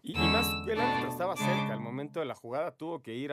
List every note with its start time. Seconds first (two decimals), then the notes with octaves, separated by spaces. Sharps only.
0.15 E2 D3 G#3 C#4 E6
0.75 B2 A3 D4
1.36 C#3 G#3 D4 D6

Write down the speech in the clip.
Y, y, más, el árbitro estaba cerca al momento de la jugada, tuvo que ir